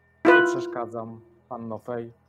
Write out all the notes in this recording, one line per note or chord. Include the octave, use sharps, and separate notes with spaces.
E4 F4 B4